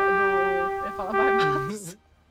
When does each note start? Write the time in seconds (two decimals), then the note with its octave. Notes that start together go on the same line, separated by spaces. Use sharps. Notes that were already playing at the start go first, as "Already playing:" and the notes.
Already playing: G4
1.13 G4